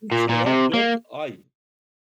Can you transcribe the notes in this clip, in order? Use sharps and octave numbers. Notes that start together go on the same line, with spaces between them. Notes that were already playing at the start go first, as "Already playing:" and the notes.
A#2
A#2
C3
A#3